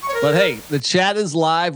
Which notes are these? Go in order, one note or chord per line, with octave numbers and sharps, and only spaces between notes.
C#6
C#5
A#4